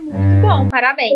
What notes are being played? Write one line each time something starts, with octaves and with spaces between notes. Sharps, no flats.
G2